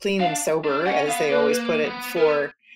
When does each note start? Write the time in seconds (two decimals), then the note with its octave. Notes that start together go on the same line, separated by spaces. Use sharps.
0.20 D4 F5
0.64 D4
0.85 C#4 F#5
1.08 B3 F5
1.29 A#3 B4
1.52 A#3
1.85 B3
2.17 B3 A#4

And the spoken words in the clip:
clean and sober, as they always put it, for